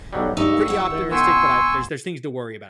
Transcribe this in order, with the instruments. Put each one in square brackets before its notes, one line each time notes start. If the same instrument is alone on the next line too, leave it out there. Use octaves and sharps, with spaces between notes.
[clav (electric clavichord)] B1 F#3 G3
[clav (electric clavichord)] G2 [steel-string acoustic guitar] D#4 G4 [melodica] C#6 E6
[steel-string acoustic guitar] E4 F#5
[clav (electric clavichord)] B3 G5 [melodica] G#5 C#6 E6 [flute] C6